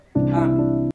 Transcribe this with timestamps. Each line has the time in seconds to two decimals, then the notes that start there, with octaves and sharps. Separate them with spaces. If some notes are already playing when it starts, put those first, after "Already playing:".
0.15 C2 C3 E3 D4
0.37 E4
0.58 D4